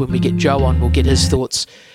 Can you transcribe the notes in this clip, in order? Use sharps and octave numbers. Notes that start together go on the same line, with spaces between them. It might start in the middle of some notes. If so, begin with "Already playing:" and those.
G#2 F3 G#3
D#2 D#3 C4
F2 D#3 C4